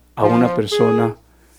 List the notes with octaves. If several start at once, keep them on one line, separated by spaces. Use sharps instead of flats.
F3
G#4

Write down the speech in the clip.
a una persona,